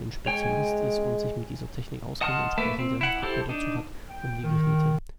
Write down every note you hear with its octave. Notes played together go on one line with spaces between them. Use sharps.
G#3 C#5 G5 G#5
D#5 F#5 A5 C6 F6
A3 A#3 B4 E5
C4
E4 F#5
E4 G4 A4 C5
D4 D#4
G5
D#3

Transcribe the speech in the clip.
ein Spezialist ist und sich mit dieser Technik auskennt, entsprechende Hardware dazu hat, um die Geräte